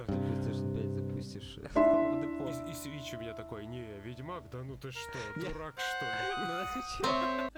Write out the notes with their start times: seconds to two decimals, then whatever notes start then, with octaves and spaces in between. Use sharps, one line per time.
0.09 G2 C3
1.75 D4 E4 E5 C6
4.96 A#4
5.78 C5 F#5
6.32 D#6
7.04 C4 C#5 E5